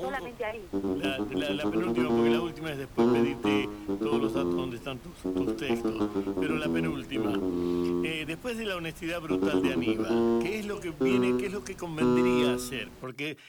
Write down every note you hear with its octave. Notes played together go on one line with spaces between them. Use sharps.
G2
G2
F#2
G2
G#2
F#2
G2
G#2
A2
A#2
B2
A#2
A#2
B2
A#2
G#2
G2
A2
A#2
A2
F2
F#2
F#2
A2
A#2
A2
G#2
G2
G2
F#2
E2
E2
A2
G#2
G2
F#2
F2
F#2
G2
F#2
F2
E2
A2
A2
A#2
C3
B2
B2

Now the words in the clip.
solamente ahí. La, la, penúltima, porque la última es después pedirte todos los datos donde están tus, tus textos. Pero la penúltima, eh, después de la honestidad brutal de Aníbal, ¿qué es lo que viene, qué es lo que convendría hacer? Porque